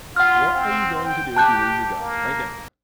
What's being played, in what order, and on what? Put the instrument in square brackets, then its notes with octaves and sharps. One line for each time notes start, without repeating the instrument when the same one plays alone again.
[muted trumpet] F4 [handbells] F#5 F6
[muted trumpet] C4
G5
[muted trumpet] G4 [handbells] A5 F#6 G6
[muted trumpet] A#3